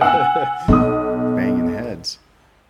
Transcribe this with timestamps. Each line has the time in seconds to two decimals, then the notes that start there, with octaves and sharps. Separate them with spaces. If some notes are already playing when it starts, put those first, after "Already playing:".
0.01 F#5 G#5 E6
0.68 B1 B3 D#6